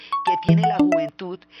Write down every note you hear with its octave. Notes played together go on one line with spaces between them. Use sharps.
C#6
A5
E3
F#5
D4
E5